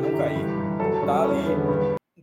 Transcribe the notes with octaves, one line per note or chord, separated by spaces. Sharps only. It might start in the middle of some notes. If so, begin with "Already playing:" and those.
Already playing: D3 E3 G4
F#2
G2
G2
F#3 A4
G2 C#4
E2 C#4
D3 B3
G2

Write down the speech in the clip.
não cair, tá ali um